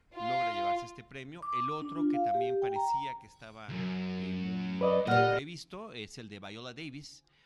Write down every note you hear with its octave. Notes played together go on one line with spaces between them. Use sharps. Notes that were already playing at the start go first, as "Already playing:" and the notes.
F4
D6
D4
F4
F5
G4
G5
A#5
C#2 F#2
B4 D5 D#5
A#2 D3 G3 D#5 F#5 F6